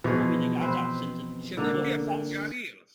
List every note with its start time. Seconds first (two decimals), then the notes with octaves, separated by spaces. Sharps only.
0.04 B2 E3 F3 G#4
0.61 C4 B4 C5
1.57 D3 A#3